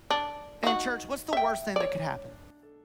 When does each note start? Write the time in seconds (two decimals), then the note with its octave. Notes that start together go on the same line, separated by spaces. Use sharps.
0.11 D4
0.64 D#4 F#4
1.33 E5 G5
1.76 C#5 D5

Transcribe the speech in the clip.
Man, church, what's the worst thing that could happen?